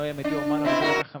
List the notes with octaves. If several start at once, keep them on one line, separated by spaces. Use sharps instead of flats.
D4
B2 C4 E4
F#4 A#4